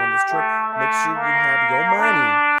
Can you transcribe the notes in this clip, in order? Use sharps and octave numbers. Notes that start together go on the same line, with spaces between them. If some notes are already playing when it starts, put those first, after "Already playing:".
Already playing: G4
A3
A3
A#3
D4